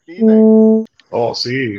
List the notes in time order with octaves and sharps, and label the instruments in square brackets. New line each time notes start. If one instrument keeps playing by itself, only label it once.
[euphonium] A3